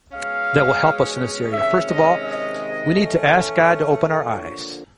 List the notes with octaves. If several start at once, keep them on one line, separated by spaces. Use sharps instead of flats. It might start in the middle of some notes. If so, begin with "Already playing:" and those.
B2 G#3 C#4 F5
C3 D#3 G#3 C#4 E5
D#5
D#5
A2 E3 A3 C#4
D3 F3 A#3 C#5